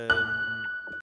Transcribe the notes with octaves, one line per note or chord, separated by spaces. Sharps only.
F#6